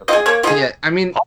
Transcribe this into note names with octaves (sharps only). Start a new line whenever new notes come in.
F4 D#5
G#4
A#3 C#5
F4 D#5
G#4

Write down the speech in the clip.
a Yeah, I mean,